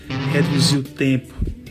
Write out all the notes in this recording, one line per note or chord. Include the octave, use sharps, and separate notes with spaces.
C3
C#3
E3
F3
E3
C#3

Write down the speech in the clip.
reduzir o tempo,